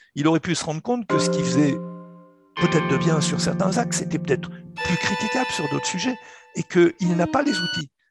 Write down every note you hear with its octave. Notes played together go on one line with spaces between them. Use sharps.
F3 D4 G4 C5 C6
D#2 F3 G4 A4 C6
B4 A5
D#4
F#6